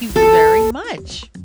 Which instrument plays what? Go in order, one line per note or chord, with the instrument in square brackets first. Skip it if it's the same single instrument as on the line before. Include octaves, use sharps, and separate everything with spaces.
[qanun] A4